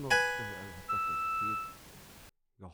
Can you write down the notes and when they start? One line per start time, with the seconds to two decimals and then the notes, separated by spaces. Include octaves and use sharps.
0.11 B4 G#5
0.89 E6